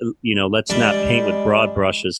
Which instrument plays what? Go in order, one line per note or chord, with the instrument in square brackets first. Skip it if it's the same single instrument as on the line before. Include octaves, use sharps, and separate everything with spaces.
[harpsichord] G3 D4 [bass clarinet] G#3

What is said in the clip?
you know, let's not paint with broad brushes.